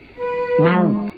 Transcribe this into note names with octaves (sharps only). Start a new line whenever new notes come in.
B4
G#3